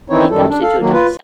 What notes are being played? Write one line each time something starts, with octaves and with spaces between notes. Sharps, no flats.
D#3 E3 C4 D#4 E4 C#5
F#2 D#3 G3 A4
D4
A4 F5
D#3 F#3 A#3
F4 B4